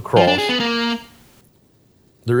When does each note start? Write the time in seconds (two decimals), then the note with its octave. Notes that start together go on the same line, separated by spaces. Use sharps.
0.17 F3
0.28 D4
0.38 G#4
0.49 B3
0.60 A#3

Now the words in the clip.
cross, there